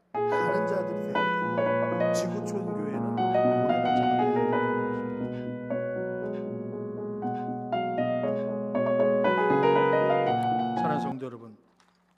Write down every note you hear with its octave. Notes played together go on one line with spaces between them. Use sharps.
A#2 G#4
B4
F3
C#5
G#3
G#3
F3 B4
A#2
C#5
A#2 B4
C#5
F3
D#5
A#2
G#3
G#3
A#2
F#3 F#5
D#5
B2
F#5
B2 F5
F#5
B2
F#5
A#2 G#4
A#4
A#2
B4
G#3
G#3
B2
B2
B2 C#5
F#3
G#3
A#2
G#3
G#3
B2 F#5
B2
F#3 F5
B2 D#5
G#3 C#5
G#3
B2 C#5
C#5
G#3 C#5
F#3 B4
G#4
C#3 G#4
A#4
F#3 B4
D#5
F#3
F5
A#2 F#5
F#5
A#2
F#5
F3 G#5